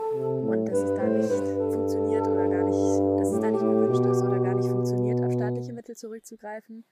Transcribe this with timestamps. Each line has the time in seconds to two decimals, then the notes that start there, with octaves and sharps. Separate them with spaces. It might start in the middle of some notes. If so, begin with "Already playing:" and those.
Already playing: A4
0.14 C3
0.42 A2
0.71 G2 B4
1.00 A2 C5
1.28 G2 B4
1.58 A4
3.30 A2 G4
3.41 A4
3.52 G4
3.59 A2
3.88 B2